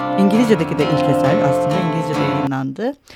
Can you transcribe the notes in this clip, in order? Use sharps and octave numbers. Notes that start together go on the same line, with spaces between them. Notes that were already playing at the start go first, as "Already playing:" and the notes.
Already playing: C3 G3 A3 D4 F4
F2 D3 A3
D3 F3 C4
C3 F3 A3
E3 A3 E4
G2 D3 F3 A3 C4